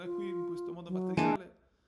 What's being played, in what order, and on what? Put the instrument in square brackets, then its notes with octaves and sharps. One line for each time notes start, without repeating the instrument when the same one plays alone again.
[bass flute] F4
F#3
[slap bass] E3 [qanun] G#3 D4 [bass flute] A#3